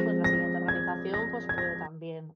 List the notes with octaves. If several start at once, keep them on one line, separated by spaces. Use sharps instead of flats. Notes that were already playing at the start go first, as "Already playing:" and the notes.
Already playing: F3 G#3 C4 A#6
A#6
G#6
A#6
G#6
A#6